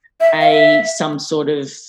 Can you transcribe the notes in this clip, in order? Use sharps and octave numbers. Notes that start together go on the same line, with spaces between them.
E5
F5
E5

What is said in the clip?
a some sort of